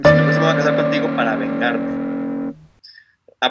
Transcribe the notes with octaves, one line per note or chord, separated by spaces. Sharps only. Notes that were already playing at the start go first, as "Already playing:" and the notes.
D#3 A#3 C4 C#4 D5 A6